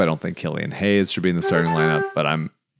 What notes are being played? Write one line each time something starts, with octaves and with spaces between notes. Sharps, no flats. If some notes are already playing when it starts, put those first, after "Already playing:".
G4
A4
A5
G4